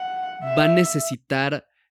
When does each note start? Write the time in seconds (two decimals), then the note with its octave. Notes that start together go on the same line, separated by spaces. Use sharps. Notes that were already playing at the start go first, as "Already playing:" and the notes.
Already playing: F#5
0.44 E5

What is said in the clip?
va a necesitar